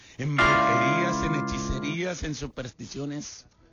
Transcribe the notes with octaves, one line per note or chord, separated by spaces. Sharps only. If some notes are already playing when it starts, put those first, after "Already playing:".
C#2 E4 F4 D5 F5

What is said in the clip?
en brujerías, en hechicerías, en supersticiones.